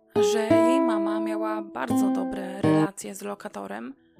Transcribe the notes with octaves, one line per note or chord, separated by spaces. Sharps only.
G#4
E4
C4
D#3